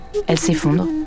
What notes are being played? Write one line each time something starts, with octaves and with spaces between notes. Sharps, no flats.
G#4
F#4
E4
D#4
E4
F#4
E4
D#4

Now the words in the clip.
Elle s'effondre,